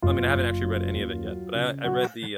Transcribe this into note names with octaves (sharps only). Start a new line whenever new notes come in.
F#1 F4
F#1
F#2
D#2
F#3
C#3
F#3 F#4